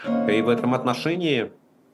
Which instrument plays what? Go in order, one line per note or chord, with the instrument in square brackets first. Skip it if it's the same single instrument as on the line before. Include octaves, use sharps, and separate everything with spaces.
[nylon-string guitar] D#3 A#3 B3 C#4 C5 C#5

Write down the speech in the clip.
И в этом отношении